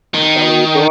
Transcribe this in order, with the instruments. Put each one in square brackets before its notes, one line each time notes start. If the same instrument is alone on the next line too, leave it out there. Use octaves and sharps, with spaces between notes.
[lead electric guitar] D#3